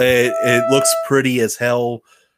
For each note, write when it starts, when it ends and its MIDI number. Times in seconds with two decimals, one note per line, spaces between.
0.24 1.06 76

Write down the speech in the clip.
it, it looks pretty as hell.